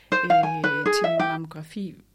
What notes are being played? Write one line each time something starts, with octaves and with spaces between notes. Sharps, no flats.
C5
F5
G#5
B4
G#4
E5
G4